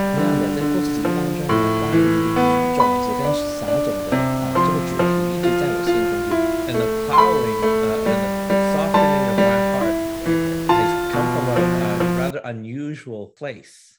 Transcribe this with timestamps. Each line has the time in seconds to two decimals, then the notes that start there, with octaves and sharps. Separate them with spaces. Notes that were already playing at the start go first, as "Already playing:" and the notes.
Already playing: G3
0.17 D3
0.61 D3
1.05 F3
1.49 A2
1.92 E3
2.36 B3
2.80 B3 B5
3.24 D4
3.68 D4
4.12 C3
4.55 F3 C6
4.99 F3
5.43 F4
5.87 F4
6.31 E4
6.74 A3
7.13 C6
7.18 A3 B5
7.62 A3
8.06 G3
8.50 G3
8.94 G3 A5
9.38 G3
9.81 E4
10.26 E3
10.69 F4 A5
11.13 B2
11.56 F3
12.00 F3